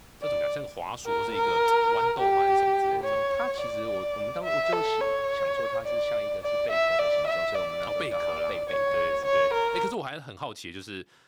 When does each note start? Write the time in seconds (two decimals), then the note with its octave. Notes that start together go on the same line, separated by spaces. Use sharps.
0.22 D5
1.06 A#4
1.35 A#4
2.18 G4
3.03 C#5
3.60 D5
4.44 E5
4.73 A4
5.01 C#5
5.86 D5
6.43 D5
6.70 E5
6.99 D5
7.27 E5
7.55 D5
8.12 D5
8.69 C#5
9.25 C#5
9.54 A#4